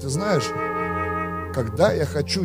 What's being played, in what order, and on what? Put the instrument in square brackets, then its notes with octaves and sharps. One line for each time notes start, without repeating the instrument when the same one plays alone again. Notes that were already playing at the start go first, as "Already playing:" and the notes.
[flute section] D#4 G#4 A4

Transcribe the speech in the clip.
ты знаешь, когда я хочу